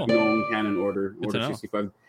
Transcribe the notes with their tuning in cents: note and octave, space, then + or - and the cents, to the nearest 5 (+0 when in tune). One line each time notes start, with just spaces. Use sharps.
D5 +5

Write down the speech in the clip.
like known canon order, Good Order 65.